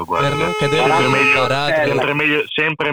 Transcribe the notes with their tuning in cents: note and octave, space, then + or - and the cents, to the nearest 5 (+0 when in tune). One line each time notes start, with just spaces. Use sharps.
A4 -45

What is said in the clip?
uguale. Per non cadere sempre nel meglio, barato. sempre meglio, sempre